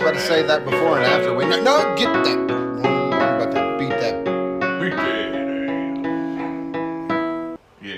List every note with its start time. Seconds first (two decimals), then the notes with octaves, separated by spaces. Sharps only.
0.01 F#3 B4
0.36 B2 A#4
0.72 B2 C#5
0.97 B4
1.07 F#3 C#5
1.42 C#4 A#4
1.78 C#4 G#4
2.05 E4
2.14 B2 F#4
2.49 B2
2.84 F#3 G#4
3.12 E4
3.20 C#3 F#4
3.55 A#3 G#4
3.90 C#3 A#4
4.26 F#3 G#4
4.61 F#3 F#4
4.91 D#4
4.97 C#4 E4
5.33 C#3
5.68 E3
6.04 E3
6.39 E3
6.74 E3
7.10 B3 E4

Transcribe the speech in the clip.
about to say that before and after. it. We no, no get that. Oh, I'm about to beat that. Beat that. Yeah,